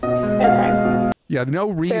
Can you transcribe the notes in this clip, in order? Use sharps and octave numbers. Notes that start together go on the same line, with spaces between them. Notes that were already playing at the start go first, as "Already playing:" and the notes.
B2 D#5
G#3
B2 F5
G#3
B2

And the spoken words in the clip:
Okay. Yeah, no reason.